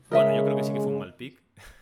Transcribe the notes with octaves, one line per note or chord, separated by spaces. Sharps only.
C#3 G#3 A#4 D#5 E5